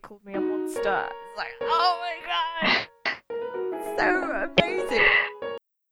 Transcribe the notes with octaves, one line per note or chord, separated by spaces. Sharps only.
D#4 F#4
A#4 C#5
A#4 C#5
A#4
B4
F#4 A#4
E4 G#4
E4 G#4
D#4 F#4
C#4 E4
E4 G#4
F#4 A#4
A#4 C#5
G#4 B4
A#4 C#5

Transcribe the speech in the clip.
called me a monster. It's like, oh my god, so amazing.